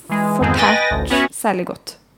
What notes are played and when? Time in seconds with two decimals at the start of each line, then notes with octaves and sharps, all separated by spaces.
0.09 E3 G#3
0.41 F2 G#2 D#3 G#3 B3 C4
0.57 B4 D#5 G5 G#5 A6 A#6
0.90 A1 D2
1.10 B3 C#4 F#4 B4 C#5 E5